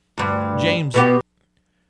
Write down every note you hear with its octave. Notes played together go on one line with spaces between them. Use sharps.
D2 G2
B2 B3 G4